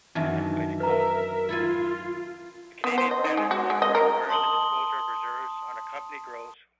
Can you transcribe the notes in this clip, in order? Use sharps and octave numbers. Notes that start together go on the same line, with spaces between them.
F#2 D#3 E3 D4 D#4 E5
A#4 B4 E5 A#5
E4 F4 A4 G#5
B3
C5
D#5
D#4
G#3
F#4
G#3
D#5
A#4
A5 C6 D#6 F#7 G7